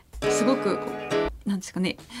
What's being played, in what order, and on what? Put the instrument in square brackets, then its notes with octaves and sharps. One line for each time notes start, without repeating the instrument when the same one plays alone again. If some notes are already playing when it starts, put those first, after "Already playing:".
[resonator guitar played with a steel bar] D3 G#3 B3
E3 G#3 D4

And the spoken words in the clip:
すごくこうなんですかね